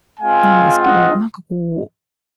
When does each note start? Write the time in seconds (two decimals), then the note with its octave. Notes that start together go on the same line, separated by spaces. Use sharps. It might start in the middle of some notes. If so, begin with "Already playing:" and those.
0.20 G#3 C4 F4 F5 G#5
0.82 D#5 F#5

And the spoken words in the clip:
なんですけど、うん、なんかこう